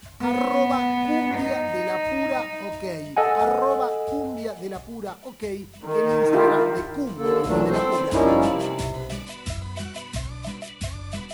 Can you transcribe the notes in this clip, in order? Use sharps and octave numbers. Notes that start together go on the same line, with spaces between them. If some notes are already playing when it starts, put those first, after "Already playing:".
B3
D#4
A4 D#5 F#5 G#5
D#3
E4 F4 G4
D#2 D3 A#3 A4
A#2 E3 F#3 A3 D4
C4 A4 C5
F3 G3 A#3 C#4 D#4 E4
C3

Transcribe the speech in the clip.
Arroba cumbia de la pura ok. Arroba cumbia de la pura ok. En Instagram de cumbia de la pura.